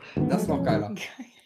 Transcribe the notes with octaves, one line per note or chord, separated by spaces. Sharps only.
D2 G2 D#3 B3
F3 F#3 G#3 A3
E1 F2 G#3 C#4
C#2 D#3 G3